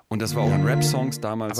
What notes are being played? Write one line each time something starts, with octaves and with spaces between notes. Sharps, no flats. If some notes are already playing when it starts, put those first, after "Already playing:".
D3 A#3 F4 B6